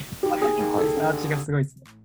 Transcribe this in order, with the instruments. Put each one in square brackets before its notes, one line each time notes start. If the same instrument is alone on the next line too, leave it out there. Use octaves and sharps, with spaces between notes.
[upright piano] D#2 [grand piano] G4
[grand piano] G#4
[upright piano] D#2
[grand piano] A4
[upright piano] D3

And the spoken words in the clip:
リサーチがすごいですね。